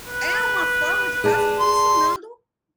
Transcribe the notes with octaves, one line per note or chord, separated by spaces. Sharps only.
B4
G#4 D5 A5
C6